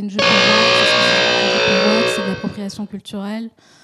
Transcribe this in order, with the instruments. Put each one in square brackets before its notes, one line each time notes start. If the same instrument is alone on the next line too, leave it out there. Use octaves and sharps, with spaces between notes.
[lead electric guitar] B4 C#5